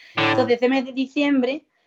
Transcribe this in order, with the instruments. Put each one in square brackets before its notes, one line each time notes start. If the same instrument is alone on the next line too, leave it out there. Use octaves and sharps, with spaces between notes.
[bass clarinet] A2 [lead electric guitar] D3